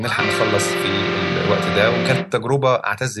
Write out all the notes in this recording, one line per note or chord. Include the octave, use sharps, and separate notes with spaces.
F3 G3